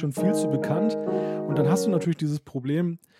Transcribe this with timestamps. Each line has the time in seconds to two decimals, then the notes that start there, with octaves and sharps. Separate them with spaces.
0.17 D#3 G#3 D#4
0.62 G#3 D#4 A#4
1.06 D#3 G#3 D#4 F#4 A#4
1.51 F#3 C#4 F#4 A#4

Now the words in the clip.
schon viel zu bekannt. Und dann hast du natürlich dieses Problem,